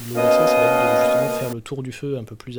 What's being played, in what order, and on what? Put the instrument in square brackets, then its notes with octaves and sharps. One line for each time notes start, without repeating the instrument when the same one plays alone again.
[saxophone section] B2 A#3 C#4 D#5